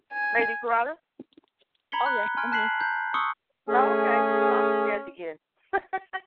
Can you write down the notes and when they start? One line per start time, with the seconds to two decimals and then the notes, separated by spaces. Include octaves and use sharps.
0.13 G#5
1.92 A#5 B5 G#6 B6 C#7 G7
2.06 F#6 G7
2.37 G#5 C6 F6 G#6 D7
2.52 A5 F#6 B6 C7 F#7
2.80 A#5 G6
3.14 C6 C#6 D#6 E6 C#7
3.69 A3 C#4 G#4